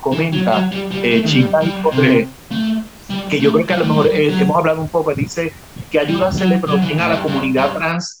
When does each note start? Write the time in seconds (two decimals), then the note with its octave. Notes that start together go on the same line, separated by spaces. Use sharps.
0.12 E3
0.32 F#3
0.52 F#3
0.72 G3
0.91 G3
1.11 A3
1.32 G3
1.61 G3
1.92 C3
2.51 A3
3.10 G3
3.40 A3
3.70 G3
3.82 A3
3.94 G3
4.29 F#3
6.08 G3
6.38 F#3
6.68 F#3
6.82 E3
6.98 A2
7.12 G2
7.27 G2
7.57 G2